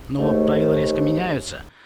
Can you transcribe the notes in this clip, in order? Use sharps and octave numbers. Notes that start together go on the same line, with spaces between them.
D#2 G#2 A3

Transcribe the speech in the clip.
Но правила резко меняются.